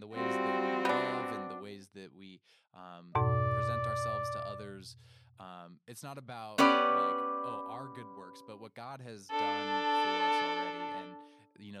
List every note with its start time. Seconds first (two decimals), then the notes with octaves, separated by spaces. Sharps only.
0.15 G3 C4 F4 F#4
0.85 B3 D4
3.15 F2 G#2 B2 D5
6.58 B3 C#4 G4 B4 D5
9.30 D4 A4